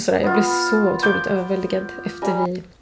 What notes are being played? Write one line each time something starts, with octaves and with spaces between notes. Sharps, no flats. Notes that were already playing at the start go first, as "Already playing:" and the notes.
B3 F4
D6 G6
G3 G#5 A#5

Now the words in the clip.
sådär, jag blev så otroligt överväldigad efter vi